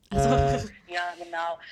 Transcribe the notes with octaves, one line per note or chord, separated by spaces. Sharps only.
C#3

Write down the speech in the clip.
Also, Ja, genau.